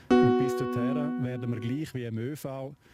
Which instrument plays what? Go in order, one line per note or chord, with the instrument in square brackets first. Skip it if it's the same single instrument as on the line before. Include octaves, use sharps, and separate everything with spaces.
[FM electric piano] B3 [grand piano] F#4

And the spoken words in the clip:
Und bis dorthin werden wir gleich wie im ÖV